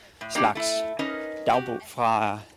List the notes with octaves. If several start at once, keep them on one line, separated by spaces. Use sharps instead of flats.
A2
A#3 D4 D#4 F#4 G4
A3 E4
C#4 D#4 A#4 B4 D#5
F#4 G4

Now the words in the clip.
slags dagbog fra,